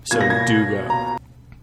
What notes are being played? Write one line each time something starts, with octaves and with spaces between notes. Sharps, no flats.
B2 A#3 F4 G#6
A#6
G#6
A#5